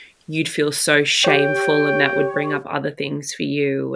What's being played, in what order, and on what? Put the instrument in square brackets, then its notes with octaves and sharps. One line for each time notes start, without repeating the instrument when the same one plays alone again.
[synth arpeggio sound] G4 C#5 [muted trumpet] G5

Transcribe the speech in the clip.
you'd feel so shameful, and that would bring up other things for you.